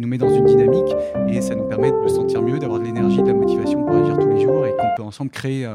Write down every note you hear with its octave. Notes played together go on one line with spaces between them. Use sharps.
D2 D3 G4
G4
C5
D5
C2 C3 D5
C5
C5
G4
A4
F2 C3 G4
F4
F4
C2 C3 F4
G4
F4
D4
F2 D3 F4
G4
C5
F5